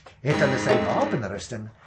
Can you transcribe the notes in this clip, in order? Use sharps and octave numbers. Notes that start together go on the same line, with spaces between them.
A1 F2 G#2
G#3 A3 C4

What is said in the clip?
het hulle sy wapenrusting